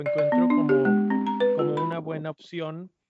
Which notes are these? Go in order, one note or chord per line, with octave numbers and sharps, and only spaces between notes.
D5
D5
B3
D4
G4
G#3
C4
A#5
B4
F4
B5